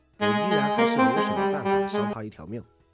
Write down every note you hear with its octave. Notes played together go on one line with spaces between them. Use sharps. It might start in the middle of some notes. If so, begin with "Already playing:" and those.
G#3
G#3
A#3
C4
G#3
G3
G3
G#3